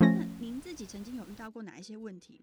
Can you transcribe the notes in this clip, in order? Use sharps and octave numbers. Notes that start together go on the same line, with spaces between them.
F3 A3 C#4 A#6